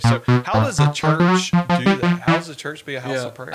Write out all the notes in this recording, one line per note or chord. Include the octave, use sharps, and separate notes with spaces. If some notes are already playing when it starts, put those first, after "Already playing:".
A#2
B2
A2
D3
D#3
F3
F#3
F3
F3
G3
F3
E3